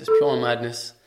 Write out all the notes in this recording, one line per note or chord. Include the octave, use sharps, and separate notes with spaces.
A4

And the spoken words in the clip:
It's pure madness.